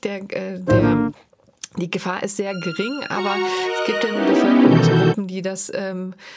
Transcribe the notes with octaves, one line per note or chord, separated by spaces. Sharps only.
A#1 A2 D#3 C5
D3 A#3
F6
F#4 A#5 C#6
A#4 D#5 F#6
B3 C#4 D#4 E4 G4
B2 D#3 E3 F#4 A4 G6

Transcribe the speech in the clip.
Der, äh, der die Gefahr ist sehr gering, aber es gibt ja nun Bevölkerungsgruppen, die das ähm,